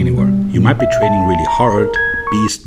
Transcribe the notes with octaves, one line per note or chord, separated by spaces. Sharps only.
B2
G3
A#2
E5
A5
A#5
A#4
G#6
C#6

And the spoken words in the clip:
anywhere. You might be training really hard, beast